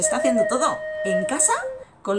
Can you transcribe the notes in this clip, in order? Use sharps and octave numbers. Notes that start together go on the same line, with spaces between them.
D#5
D5
D#5
E5
E5
D#5
D5
D#5
D#5
C5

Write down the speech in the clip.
está haciendo todo en casa, con